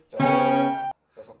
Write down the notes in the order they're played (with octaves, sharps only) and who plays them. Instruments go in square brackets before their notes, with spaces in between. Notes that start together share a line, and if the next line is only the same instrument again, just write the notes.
[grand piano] C#3 [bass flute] B3 [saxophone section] C#4 [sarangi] G5